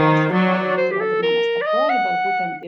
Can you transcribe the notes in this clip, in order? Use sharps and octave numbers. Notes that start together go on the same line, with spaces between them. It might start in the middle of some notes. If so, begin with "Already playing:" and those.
Already playing: D#3 C5
F#3 D5
C5
G4
A4
A#4
D5
D#5
F#5